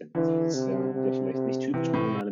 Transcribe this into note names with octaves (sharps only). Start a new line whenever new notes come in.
D3 E3
C3
C3
C3
C3 E3
A2